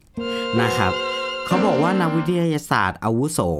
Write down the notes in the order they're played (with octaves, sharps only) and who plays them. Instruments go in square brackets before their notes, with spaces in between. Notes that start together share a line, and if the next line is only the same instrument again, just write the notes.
[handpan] A#3 [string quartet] C5 F6
[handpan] F#4 G#4 B4
[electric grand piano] A#3 C4 D4